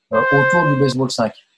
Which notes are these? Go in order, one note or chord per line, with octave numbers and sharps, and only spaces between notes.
C5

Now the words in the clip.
autour du baseball 5.